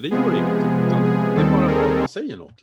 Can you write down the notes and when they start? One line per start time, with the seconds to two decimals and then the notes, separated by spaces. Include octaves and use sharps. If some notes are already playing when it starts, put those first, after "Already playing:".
0.11 C3 F3 G#3 B3 G#4
1.04 G#4
1.35 D#2 D#3 G3 C4 A4
1.67 G#4 A#4